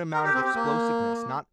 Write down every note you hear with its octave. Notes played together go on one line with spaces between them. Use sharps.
A#4
G4
C4
G4
A#3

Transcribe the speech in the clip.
amount of explosiveness. Not